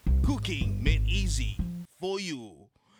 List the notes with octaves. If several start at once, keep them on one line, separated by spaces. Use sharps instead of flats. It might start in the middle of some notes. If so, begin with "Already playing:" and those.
C2
G#1
G1
G#1
F3